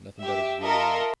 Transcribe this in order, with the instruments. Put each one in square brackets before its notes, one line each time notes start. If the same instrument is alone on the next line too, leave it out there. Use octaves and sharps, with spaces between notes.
[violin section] G4 E5
F4 A4 A#4 D#5 E5